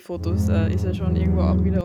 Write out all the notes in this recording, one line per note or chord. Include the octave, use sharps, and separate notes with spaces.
F2 G#2
E2 G#2 F#3